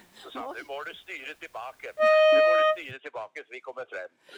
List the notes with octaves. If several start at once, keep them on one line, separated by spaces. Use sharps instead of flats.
D#5